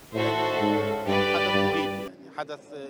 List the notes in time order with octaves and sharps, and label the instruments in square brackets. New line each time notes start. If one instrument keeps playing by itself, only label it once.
[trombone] A2 [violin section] F#4 A4 C5 E5
[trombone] G#2
[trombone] G2 [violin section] G4 B4 D5
[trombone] G2